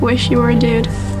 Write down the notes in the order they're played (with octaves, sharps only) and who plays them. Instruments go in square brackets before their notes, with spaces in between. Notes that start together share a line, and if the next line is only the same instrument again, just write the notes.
[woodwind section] E3